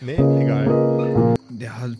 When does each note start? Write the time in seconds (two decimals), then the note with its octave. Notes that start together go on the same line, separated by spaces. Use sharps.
0.18 C#3 A#3 F4 G#4 B4 D#5
0.66 A#3 F4 G#4 B4 D#5
1.15 A#2 F3 A#3 F4